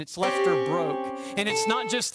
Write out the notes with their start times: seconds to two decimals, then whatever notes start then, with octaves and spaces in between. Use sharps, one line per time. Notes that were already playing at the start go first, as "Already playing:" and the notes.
0.23 C4 C#4 G4
1.50 A4